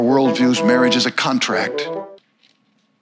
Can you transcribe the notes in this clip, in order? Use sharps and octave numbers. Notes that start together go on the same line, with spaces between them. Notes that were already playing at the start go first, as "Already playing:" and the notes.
D3
E3
E3
E3
A2
B2
D3
E3
G3